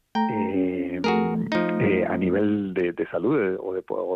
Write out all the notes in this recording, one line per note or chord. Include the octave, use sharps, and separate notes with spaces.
A3 G5 A#5
C#4
A3 F#4 G#4 A#4
F3 D#4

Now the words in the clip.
eh, eh, a nivel de, salud o, de,